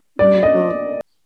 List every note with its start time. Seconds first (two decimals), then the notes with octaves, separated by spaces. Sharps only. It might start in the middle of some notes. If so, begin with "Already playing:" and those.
0.19 D5
0.43 D#5